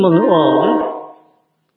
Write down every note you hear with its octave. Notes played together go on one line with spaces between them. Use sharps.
D#4
F4
D#4
D#4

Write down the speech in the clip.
malını o aldı.